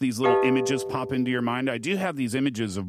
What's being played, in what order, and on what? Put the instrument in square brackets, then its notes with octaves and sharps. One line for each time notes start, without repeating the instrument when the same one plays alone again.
[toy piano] G4 A4 B4 D#5 F5 A5